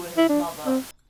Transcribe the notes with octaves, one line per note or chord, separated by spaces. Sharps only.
E4
D4
C4